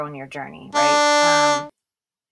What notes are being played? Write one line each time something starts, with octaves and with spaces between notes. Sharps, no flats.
D4